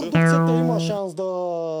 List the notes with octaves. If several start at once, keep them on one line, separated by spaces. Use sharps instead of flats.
E3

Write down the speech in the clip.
продукцията има шанс да